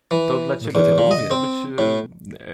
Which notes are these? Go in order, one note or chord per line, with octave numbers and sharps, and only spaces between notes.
E3
E2
A#2
D#5
C4
A2